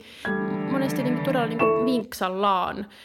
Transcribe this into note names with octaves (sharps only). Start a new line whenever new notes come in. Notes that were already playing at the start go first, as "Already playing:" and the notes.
D3 E3 G3 A3 G#6
E4 A4 C#6 E7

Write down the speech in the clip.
monesti jotenkin todella niin kuin vinksallaan,